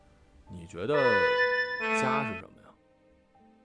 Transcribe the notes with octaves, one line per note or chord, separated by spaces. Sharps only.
B4 A6
A3 D#7